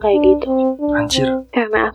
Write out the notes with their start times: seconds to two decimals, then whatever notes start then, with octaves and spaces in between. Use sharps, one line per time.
0.14 D4
0.47 C4
0.80 D4
1.13 C4